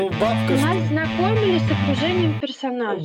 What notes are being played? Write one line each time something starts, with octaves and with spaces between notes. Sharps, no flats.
A2
A2
A2
G2
A2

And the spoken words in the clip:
Ну, бабка, У нас что- знакомились с окружением персонажей.